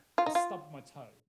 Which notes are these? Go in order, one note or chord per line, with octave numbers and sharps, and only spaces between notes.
F4
D#4
F4